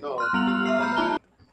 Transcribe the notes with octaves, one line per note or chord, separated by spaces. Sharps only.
C6 F6 F#6
G3 B3 F7 F#7
G4 F6 F7
E5 F6 C7
A#5 B5 F6 G6
D#4 F4 A5 F#6 G7